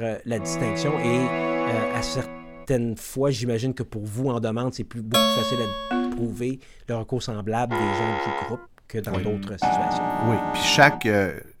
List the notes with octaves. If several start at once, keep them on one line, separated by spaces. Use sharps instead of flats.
E3 B3 C#5
A3 C#5
B3 F4
C#2 F4 B4 B5
G2 G3
E1 A#1 G3 G#3 D4 D#4 F#5 G#5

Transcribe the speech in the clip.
euh, la distinction, et euh, à certaines fois, j'imagine que pour vous, en demande, c'est plus, beaucoup plus facile à prouver le recours semblable des gens du groupe que dans Oui. d'autres situations. Oui, puis chaque, euh,